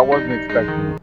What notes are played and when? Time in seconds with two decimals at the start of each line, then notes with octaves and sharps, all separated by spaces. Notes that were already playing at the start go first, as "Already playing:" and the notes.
Already playing: G3
0.12 D#4
0.30 D#4
0.50 G#3 D#4
0.68 D#3